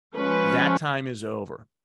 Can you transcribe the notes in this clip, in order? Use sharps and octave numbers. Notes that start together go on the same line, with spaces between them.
F3 G#3 C#4 B4